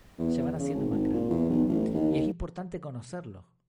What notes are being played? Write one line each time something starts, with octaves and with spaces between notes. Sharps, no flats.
E2
C#3
G#1
G#1
A#2
E2
B1
A1
D#2
D#2